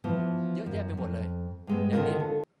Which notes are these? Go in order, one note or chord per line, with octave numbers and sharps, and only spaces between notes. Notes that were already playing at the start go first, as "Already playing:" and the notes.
E3 F3 B3
F#2
F2
G2 G#3 B3
D3 D#3 F#3 C#4 F4 A#4
A4